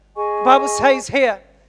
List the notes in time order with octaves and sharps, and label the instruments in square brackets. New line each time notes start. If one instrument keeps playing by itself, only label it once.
[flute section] G#4 D#5 G#5 C#6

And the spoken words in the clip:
the Bible says here,